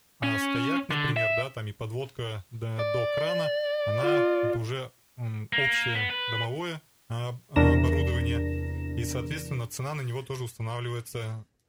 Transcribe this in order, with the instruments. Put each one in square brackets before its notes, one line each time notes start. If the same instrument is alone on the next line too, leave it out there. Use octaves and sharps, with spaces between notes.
[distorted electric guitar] C#4
D3
E5
[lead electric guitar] D5
[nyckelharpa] F4
[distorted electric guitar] A#3
B3
B4
[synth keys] E2 C3 D4 A#4 A#6 E7